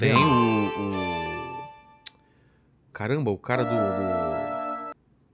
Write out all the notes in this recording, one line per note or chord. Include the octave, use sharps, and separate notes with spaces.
G4 A4 C6
D5 A5
A#3 D4 E5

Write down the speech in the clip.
Tem o, o- Caramba, o cara do. do-